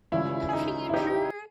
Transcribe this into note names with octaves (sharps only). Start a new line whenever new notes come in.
C#2 C#3 G3 E4
D#4
E4
D#4 G4